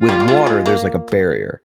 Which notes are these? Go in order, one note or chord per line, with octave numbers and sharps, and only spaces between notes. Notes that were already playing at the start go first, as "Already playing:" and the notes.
Already playing: F4
G3
G3
G#3
G#3
A#3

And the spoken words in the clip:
with water there's like a barrier.